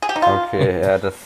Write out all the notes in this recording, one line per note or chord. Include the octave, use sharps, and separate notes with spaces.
G#4
G4
D#4
F4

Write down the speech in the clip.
Okay, ja, das.